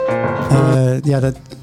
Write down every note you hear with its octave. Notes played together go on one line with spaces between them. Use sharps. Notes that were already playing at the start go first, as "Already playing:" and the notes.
Already playing: C5
A#2
G1
G1
D#3 G#4